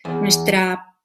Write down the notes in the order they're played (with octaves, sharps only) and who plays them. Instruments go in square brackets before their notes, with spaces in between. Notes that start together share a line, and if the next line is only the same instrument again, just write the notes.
[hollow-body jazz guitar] E2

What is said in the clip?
nuestra